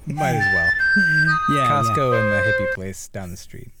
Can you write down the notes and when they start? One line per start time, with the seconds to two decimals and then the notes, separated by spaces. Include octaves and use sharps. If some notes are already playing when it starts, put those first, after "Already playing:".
0.17 G5
0.39 A6
0.79 G6
1.27 D#6
2.11 C5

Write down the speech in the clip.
might as well. Yeah, Costco and the hippie place down the street.